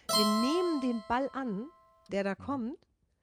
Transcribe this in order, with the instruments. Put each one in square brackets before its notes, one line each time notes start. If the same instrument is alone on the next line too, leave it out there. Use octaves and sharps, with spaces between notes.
[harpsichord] E5 C6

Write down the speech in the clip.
Wir nehmen den Ball an, der da kommt,